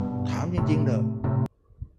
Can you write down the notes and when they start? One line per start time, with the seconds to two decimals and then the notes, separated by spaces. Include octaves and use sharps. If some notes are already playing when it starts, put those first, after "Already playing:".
Already playing: G2 B2
0.58 A2 C3
1.24 A2 C3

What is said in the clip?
ถามจริงๆเด้อ